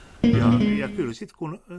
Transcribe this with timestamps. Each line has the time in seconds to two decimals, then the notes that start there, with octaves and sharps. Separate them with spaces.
0.24 A#3
0.33 A2
0.42 A#2
0.51 B3
0.60 G#3